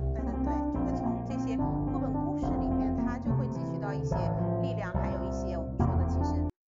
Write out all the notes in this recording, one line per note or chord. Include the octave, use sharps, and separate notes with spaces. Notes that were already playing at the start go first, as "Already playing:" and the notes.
Already playing: C2 C3
C4
A#3
C4
D4
A#1 A#2 C4
C4
A#3
C4
G1 F2 D3 D4
C4
D4
F1 E2 C3 C4
C4
A#3
D2 C3 A3
E3
D3
A1 A2 E3
F3
C2 A#2
F1 E2 C3 A#3
C4
D4